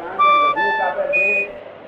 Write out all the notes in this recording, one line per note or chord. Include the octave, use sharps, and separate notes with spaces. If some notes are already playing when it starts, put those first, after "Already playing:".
D6
A5
D#7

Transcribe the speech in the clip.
કારણ કે ગધું કાપે છે